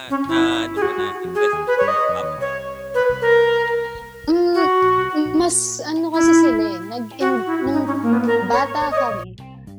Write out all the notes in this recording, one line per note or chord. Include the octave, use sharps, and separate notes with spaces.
C#4
E4
G#4
F#4
G#4
B4
C#5
D#5
C#5
B4
A#4
F#4
E4
F#4
E4
D#4
C#4
A#3
B3
A#4
C#5
C#5
D#5
C#5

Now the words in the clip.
na ano mo na investment papa mo na? Mm, mas ano kasi sila eh, nag in, nung bata kami,